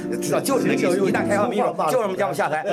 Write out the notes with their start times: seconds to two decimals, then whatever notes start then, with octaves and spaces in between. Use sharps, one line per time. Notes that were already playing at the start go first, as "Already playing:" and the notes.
Already playing: F#3 B3 D4 F4
0.48 D3 G3 C4 F4
1.10 A2 F#3 A#3 C#4 E4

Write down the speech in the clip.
知道就是那个意思。一旦开放民主，就是我们叫我们下台。